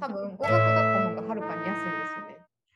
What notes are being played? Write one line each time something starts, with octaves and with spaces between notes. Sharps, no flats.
A2 E3 C#4 E5
D#4